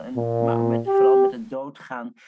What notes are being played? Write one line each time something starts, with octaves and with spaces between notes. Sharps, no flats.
A#2
G4